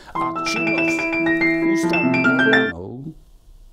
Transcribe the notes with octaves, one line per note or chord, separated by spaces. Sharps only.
E3 C6
E3 E6
D7
E3 E7
D7
E4 E7
D7
E4 D7
D7
E3
A#6
E3 C7
E4
F3
E7
C3
D7
C3 F6
G6
A3
A6